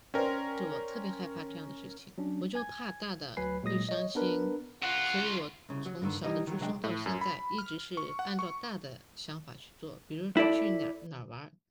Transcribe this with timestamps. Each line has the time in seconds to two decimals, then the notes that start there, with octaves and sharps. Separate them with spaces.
0.14 C#4 A#4 C5 D5 G5
2.18 F#3 C#4 D4
2.55 G#5 G#6
3.37 D2 F#3 B4 G#5 B5 C7
3.63 A#2 F#3 G#3 D#6 A#6
3.89 C#5 D#5
4.15 B3 D4 A#4 B4
4.83 C#3 F4 F#5
5.69 C2 C#3
5.86 F#3
6.02 G2 D3 D#3
6.24 E3 G3 D#4
6.47 D#3 E3 F#3
6.60 C3 F#3 G#3 D4 D#5 G5
6.84 A2
7.06 F#2
7.21 B5
7.58 F6
7.97 C#6
8.19 F#5
8.39 C#6
10.37 E4 A4 D5